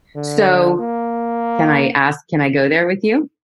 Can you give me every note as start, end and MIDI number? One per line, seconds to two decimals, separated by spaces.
0.16 0.74 50
0.80 1.93 58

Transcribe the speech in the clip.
So can I ask, can I go there with you?